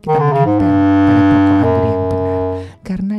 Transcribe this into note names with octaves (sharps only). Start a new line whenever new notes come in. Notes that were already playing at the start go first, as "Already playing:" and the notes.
D#3
D3
C#3
G#2
G2
F#2